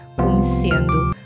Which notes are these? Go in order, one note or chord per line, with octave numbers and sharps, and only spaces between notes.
C2 C3 F3 B3 F4
D2 C3 F3 C4 F6
D6